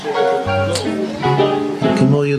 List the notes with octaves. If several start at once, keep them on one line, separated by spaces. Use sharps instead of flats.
A#4 C#5 F5 F#5
G2 C#5 G5 F6 D7
A3 D#4
C#3 F#4 G#4 F#5 B5
A3 D4 G4 G#4 D#5
F#3 G#3 C4 G#4 A4 E5